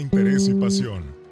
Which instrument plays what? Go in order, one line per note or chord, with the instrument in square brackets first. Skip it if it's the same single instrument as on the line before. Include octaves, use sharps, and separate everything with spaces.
[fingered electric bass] G3